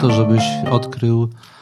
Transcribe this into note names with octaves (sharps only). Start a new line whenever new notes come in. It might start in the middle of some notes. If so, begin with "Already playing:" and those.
Already playing: D2
A3 D5
D2 F5
C3 D#5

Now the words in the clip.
o to, żebyś odkrył